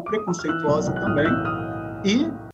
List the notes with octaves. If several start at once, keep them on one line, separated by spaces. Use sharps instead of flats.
D6
D#6
E6
F6
E3 E6 F#6
B1
B1
F#6
A2 D#6 F6
G6
E3 E6 F#6
D#6 F6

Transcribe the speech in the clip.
preconceituosa também, e